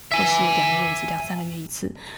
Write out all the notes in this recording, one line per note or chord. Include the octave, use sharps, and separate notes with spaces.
E5 G#5